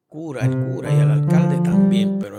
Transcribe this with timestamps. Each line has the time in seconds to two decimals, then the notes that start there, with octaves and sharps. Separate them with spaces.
0.41 C3
0.85 D3
1.28 F3
1.72 G3